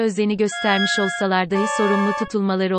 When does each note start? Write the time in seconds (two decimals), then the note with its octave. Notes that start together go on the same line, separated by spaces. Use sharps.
0.52 F5 G#6
1.55 C#5 D5 A5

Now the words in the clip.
özeni göstermiş olsalar dahi sorumlu tutulmaları